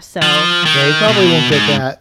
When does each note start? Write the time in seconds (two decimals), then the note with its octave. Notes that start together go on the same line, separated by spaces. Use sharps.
0.22 F3
0.66 D#3
1.08 B2
1.52 G#2